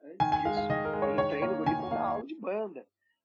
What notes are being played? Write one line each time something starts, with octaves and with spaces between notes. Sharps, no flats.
D#3 G#5
G#5
G#3 F5
F5
D#3 D#5
A#4
G#3
C#5
D#3 C#5
A#3 C#5
D#3 G#5
A#3 F5